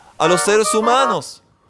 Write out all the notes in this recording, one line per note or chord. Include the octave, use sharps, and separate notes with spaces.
A#4 D5 F#5 A#5
D4 C5
D#5 D6
D4 D#4 D5 C6
F#4 A#4 C#5 D#5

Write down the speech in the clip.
a los seres humanos,